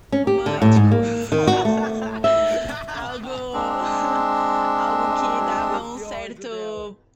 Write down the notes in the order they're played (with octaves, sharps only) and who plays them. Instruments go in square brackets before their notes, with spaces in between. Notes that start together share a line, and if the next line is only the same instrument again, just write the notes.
[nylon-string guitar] C#4
G4
D3
A2
G#2
A#3
D#3
F#4
A3
E5
[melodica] G#3 C4 D4